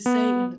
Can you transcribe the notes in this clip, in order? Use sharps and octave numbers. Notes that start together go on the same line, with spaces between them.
B3